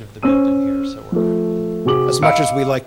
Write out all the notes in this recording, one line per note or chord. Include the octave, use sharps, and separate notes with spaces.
C#4 C5 E6 D#7
F3 A3
C3 C4 F#4 G#4 D6 F#7
D#5 F5 B5 E6 C#7 D7